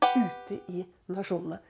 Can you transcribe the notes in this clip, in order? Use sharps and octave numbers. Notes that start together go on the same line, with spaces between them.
G4 B4 F#5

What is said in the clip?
ute i nasjonene.